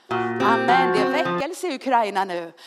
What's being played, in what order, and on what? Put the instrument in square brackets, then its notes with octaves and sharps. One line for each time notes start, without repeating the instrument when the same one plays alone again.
[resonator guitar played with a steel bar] A#2 [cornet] F#4
[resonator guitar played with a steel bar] C4 [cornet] G4
[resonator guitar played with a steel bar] F3 [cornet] F#4
[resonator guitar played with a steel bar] C4
F3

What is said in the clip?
Amen, det är väckelse i Ukraina nu.